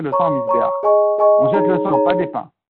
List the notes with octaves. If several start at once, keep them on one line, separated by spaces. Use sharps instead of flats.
C#5 A#5 C#6
C#5 A#5 C#6
G#4 D#5 G#5 C#6
G#4 D#5 G#5 C#6
D#4 G#4 C#5 A#5
D#4 G#4 C#5 A#5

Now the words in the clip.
le sang en misbéach. On jette le sang, pas des pains.